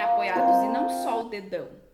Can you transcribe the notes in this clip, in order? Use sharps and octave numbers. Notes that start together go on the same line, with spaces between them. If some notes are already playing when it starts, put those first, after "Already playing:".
Already playing: F3 A#3 F4
C4 F4 C5 D#5